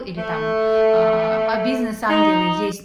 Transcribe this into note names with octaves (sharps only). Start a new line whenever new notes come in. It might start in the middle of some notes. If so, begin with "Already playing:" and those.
A3
D#4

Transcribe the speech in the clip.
или там а, а бизнес-ангелы есть,